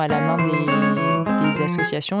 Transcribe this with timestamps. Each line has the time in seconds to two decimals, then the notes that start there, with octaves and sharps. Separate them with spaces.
0.10 A#3 C#4
0.39 E3 C5
0.53 C5
0.68 C4 C#5
0.72 G#3
0.82 C#5
0.97 E3 C#5
1.26 G#3 C4
1.44 A#4
1.55 F3 C5
1.79 G#4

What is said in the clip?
à la main des, des associations?